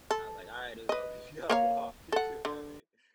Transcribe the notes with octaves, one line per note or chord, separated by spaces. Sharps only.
A4
B4 D#5
A#3 C#5 F5
A4 F#5
D3